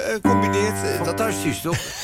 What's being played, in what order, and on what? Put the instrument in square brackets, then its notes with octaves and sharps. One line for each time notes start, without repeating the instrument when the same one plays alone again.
[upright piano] G2 B5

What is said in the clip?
combineert... eh, dat- Fantastisch, toch?